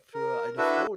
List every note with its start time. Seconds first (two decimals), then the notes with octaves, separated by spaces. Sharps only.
0.14 A#4
0.58 D4 E4 F#4 A4 B4 E5